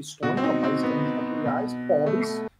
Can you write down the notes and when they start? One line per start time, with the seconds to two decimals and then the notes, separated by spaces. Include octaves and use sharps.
0.23 B2 F#4
0.37 C4
0.44 D#4
0.64 C4
0.83 B3
1.46 B2
2.06 A3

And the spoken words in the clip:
a Estônia, eram países que eram ditatoriais, pobres,